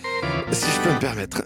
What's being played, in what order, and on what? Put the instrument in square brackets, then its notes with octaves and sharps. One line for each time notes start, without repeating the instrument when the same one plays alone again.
[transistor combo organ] A#4 C5 C6
D#2 C#3 E3 F4 B4 D6
A#2 F3
G3 B3 D4 D#4 F#4 A4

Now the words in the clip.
si je peux me permettre.